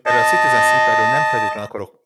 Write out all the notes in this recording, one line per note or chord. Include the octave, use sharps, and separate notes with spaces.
D#5 A5